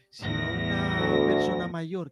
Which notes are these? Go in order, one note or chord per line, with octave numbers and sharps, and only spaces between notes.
A1 E2 A#6
D2